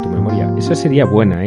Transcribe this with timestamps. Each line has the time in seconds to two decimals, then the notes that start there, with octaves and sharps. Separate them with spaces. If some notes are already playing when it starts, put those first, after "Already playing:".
Already playing: A#3 G4
0.16 G#2
0.29 F4
0.41 F3
0.66 C#4 F4
0.91 C3
1.04 C5
1.16 G3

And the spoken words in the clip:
tu memoria. Esa sería buena,